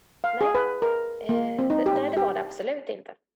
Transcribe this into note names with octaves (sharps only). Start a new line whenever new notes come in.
F5
G#4
B4
A#4
A#3
C4
D#4
G4
G4